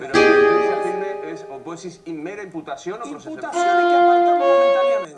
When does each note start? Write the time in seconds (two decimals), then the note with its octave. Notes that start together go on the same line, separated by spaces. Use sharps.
0.14 G4 G#4 D5 D#5
3.54 F4
4.40 C#5